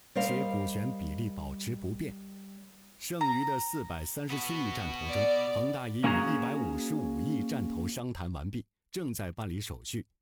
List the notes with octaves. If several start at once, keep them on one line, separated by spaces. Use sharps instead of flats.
G3 A#4 C5 D#5 F5
A#5
B3 F#4
D5
A#3 C#4 F#4 G#4 A#5